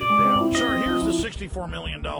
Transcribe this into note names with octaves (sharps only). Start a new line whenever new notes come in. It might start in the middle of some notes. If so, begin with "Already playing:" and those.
Already playing: D5
G#3
C4
E4
C4 D#5
C4
F3
E4